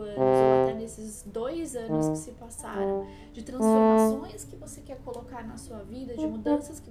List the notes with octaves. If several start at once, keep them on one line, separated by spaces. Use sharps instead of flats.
C3
D#3
G3
A3
D#4
D4